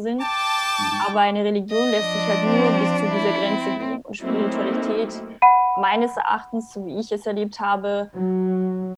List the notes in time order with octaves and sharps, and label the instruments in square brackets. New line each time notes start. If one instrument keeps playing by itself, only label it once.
[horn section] G5 A5 [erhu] D6
[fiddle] D#5
[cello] F3 D4
[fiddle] C4
E4
[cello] C4
[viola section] F#3 A3 A#3 C4 D#4 E4
[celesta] F#5 B5 D#7
[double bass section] F#3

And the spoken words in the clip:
sind. Mhm. Aber eine Religion lässt sich halt nur bis zu dieser Grenze gehen. Und Spiritualität, meines Erachtens, so wie ich es erlebt habe,